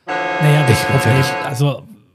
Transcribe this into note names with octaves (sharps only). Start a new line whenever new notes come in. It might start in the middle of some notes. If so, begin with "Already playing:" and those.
D3 E3 F3 C#5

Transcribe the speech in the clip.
Naja, das Ich Problem, fertig. also